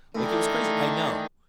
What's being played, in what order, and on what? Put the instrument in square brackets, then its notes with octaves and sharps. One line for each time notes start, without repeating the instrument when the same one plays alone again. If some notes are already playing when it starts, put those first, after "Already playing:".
[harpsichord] A2 [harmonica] D#3 E3 D4